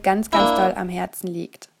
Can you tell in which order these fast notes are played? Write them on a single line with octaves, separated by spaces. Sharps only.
E4 D4 A#3